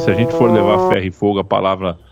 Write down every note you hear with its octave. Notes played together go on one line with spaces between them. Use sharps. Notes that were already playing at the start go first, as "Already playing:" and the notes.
Already playing: E3
E3
F3
F3
F#3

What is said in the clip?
Se a gente for levar ferro e fogo a palavra